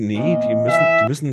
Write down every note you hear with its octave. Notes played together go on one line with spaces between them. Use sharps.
E2 A#2 D#5
E3 E5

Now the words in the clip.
nee, die müssen, die müssen